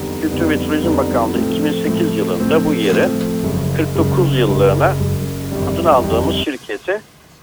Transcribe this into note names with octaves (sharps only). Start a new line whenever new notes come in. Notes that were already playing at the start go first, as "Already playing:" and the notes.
Already playing: F2 D3 G3 B3 D#4
F2 D3 G3 B3 D#4
F2 D3 G3 B3 D#4
A2 F3 A3 C4
A2 F3 A3 C4
A2 F3 A3 C4
A2 F3 A3 C4
F#1 F#2 C#3
F#1 F#2 C#3
F#1 F#2 C#3
F#1 F#2 C#3
G1 F2 C3 D#3 G3
G1 F2 C3 D#3 G3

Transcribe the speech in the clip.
Kültür ve Turizm Bakanlığı 2008 yılında bu yere 49 yıllığına adını aldığımız şirkete